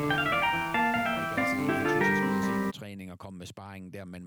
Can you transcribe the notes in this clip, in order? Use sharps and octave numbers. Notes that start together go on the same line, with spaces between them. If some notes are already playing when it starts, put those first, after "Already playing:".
Already playing: D3
E3 G5
F5
E5
E3 D5 F5
G5 A#5
E3
A#3 F5 A5
A#3 F5
E5 G5
E3
C4 D5 F5
D3
E4 G4
D3
F4 A4
G3 G4 A#4
C4
G3